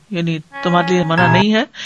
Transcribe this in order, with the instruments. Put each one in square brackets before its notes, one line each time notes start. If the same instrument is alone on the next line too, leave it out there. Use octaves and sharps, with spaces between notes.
[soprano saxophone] C#4
[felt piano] C#2 B2 G3 [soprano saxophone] A3 [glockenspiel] A#5 [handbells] G#6